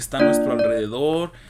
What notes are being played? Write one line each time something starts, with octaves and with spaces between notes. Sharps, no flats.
A#3 D4 F4 D5
D5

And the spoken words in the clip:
está a nuestro alrededor,